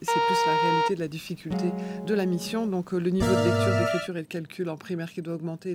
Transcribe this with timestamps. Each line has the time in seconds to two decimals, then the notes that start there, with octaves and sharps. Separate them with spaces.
0.08 A#4
1.51 F#3 G#3 F5
3.20 G#2 B2 A#3 A#4 D5 E5 F6